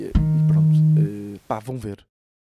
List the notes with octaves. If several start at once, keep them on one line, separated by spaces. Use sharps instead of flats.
D#3